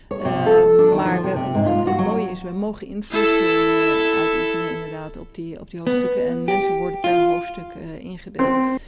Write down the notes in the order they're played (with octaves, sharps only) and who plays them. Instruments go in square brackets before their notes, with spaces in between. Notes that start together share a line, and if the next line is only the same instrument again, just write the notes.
[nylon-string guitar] C#5
C3
A4
D4
D#3
F3
C3
C3
G#2
F4
F#4
F#3
[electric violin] E4 A4
[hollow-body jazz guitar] B3
G4
F4
[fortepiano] C4